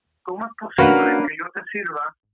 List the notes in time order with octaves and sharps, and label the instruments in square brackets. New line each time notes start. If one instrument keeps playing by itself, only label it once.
[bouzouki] A#3 B4 [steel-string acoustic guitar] C#4 D4 [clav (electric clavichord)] F#4 F5 F#5